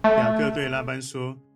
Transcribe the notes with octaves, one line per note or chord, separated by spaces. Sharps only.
A3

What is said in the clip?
雅各对拉班说